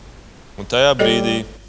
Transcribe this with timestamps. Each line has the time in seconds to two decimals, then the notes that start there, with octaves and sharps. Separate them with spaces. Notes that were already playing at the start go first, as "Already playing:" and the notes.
0.99 G3 A4 C#5 D#5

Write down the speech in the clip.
Un tajā brīdī